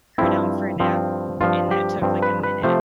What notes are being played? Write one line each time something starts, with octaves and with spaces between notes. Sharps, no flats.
G2 F3 C4 E4
G2 F3 C4
G2 F3 C4 F4
G4
G2 F3 C4
B4
B4
C3 F3 A3 C5